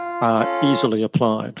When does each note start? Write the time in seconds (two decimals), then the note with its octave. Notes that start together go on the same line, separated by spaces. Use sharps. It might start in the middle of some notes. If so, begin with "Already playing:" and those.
Already playing: F4
0.38 C#4 F4 A4